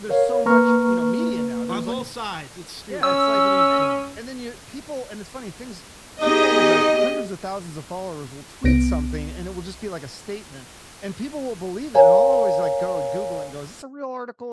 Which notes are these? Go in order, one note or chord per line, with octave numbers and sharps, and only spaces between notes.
A#4 C#5 F5
A#3 B4 A#5 C#6 F6
C#4 E6
B3 D#4 G4 G#4 D#5
C2 B3 A#6 D7
A#4 C#5 F5 G#5 A#5